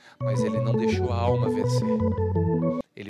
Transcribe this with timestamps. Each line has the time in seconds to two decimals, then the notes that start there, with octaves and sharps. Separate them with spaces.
0.20 B2 C#5
0.34 A3 B4
0.47 C#5
0.56 B2
0.74 A3 A4
0.92 F#2 F#4
1.10 F#2
1.28 B2 B4
1.46 B3 A4
1.64 B2 B4
1.82 A3 B4
2.00 F#2 B4
2.12 B4
2.18 F#2 A4
2.35 E3 A4
2.54 B3
2.62 C#5